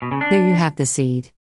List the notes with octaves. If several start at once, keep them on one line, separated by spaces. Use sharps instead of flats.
B2
C#3
D4